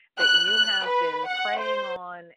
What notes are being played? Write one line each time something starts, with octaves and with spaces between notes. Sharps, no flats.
F#6
F#6
B4
F#5
C5